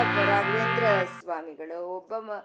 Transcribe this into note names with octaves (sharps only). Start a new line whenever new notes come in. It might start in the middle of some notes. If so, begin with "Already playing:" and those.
Already playing: A2 F3 A#3 D4 F4
C3 F3 A#3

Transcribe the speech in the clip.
ರಾಘವೇಂದ್ರ ಸ್ವಾಮಿಗಳು, ಒಬ್ಬ